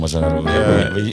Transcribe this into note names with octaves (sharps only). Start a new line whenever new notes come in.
E2 C#4
E2 A3 G4 G#6
C2 F2 D#3 G3
F#6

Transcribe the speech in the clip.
ma saan aru või, või,